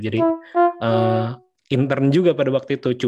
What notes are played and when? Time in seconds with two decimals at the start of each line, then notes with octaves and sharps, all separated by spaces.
0.19 E4
0.56 F4
0.91 F#4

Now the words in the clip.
Jadi eh, intern juga pada waktu itu.